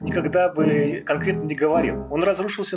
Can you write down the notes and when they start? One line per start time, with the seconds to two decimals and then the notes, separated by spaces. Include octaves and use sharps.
0.01 F1 E2 C3
0.58 D2 C3 E3 A3 D4
1.15 E2 B2 G#3
1.73 C2 C3 G#3 C4 E4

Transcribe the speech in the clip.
никогда бы конкретно не говорил. Он разрушился